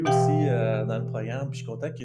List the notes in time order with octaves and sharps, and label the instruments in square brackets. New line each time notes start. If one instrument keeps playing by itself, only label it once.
[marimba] B2 E3 G4 F5 G5